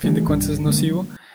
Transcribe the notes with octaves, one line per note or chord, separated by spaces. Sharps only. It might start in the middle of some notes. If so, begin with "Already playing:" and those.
D#3 E3 G3 A3
B1 G2 G3 D4
D3 G#3 A#3
F#3